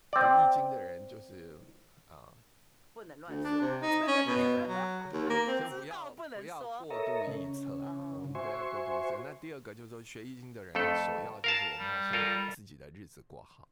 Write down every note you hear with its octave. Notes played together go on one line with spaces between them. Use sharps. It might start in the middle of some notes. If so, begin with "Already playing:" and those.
C4 D5
D2
D4
C3
D#4
C#4
B2
F#3
D#2
A#3
C4
A4 A#4 C#5 D#5 E5 A#5
C#3 C#4
F#4 C5 E5 G#5 C6 C#6
F2 A3 A4
A#4 F5 A5
G3
F4 A4 A#4